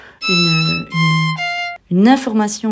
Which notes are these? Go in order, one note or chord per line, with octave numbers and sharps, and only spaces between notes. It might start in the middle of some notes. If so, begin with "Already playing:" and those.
E6
C6
F5